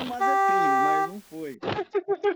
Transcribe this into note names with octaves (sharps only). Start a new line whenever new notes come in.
G4